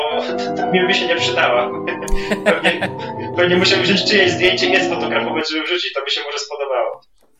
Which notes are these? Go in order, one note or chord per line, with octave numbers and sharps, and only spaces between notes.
F5
B3 E5
G3
F5
D#3
F#5
B3
B3 B5
B3
C3 B5
B3
G3 C6
D#3
G3 A#5
G3
D#3 B5
G3
B5
D#3 A#5
C3
A#5
A#3 A5
B2
B2
B2
B2 D#5
F#3
E5
F#3
F5
B2
A#3 E5
C#4
F#5
F3
G#5
A#3
A#3 A#5